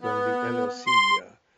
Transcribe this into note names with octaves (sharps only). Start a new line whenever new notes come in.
B3
C6